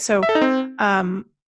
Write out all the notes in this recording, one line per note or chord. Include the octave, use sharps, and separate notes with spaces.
E5
A4
D#4
C4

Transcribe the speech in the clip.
So um